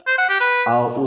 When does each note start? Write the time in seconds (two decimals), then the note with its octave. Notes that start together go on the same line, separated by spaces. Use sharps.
0.07 C5
0.18 F#5
0.29 G4
0.40 B4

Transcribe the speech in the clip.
au